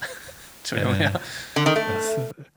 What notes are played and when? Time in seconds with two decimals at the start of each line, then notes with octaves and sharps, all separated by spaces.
1.56 D3
1.66 D#3
1.76 A3